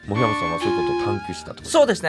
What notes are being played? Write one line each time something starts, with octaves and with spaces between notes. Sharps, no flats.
D4 C#6
F4 G#5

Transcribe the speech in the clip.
もう平本さんはそういうことを探求したとそうですね。